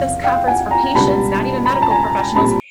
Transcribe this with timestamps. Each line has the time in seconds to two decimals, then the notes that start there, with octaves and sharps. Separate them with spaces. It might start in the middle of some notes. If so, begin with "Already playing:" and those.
Already playing: E2 C3 F3 F5
0.24 F5 G5
0.47 F#5 G#5
0.71 G#5 A#5
0.94 C#2 B2 G3 B3 D4 A5 B5
1.66 B5
1.74 A#5
1.82 A5
1.91 G#5 A#5
2.35 A#2 G3 C4 A5 B5